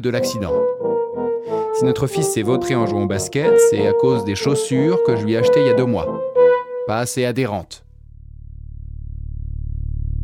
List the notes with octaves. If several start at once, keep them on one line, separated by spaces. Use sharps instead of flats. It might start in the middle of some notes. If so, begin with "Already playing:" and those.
E2 B2 G3 B3 C5
F#2 C#3 F#3 A3 B4
A2 E3 G3 B3 A#4
E2 B2 G#3 B3 A#4
A2 E3 A3 A4
F#2 C#3 F3 G#3 B3
F#2 D#3 F#3 G4
B2 F#3 B3 F4
G2 D3 F3 G#3
F#2 D3 F#3
E2 C#3 F#3 A#3 A#4
F#2 D3 F3 A3 A#4
F2 C#3 F#3 A#3
F#2 D#3 G3 A#3 A4
G#2 E3 G#3 B3 A#4
G2 E3 G3 A#3
F2 D3 F3 A3 B4
C3 F3 G#3 B3
F2 C3 E3 A3 C5
E2 B4